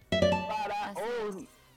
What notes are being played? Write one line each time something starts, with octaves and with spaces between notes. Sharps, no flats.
E5
D5
A5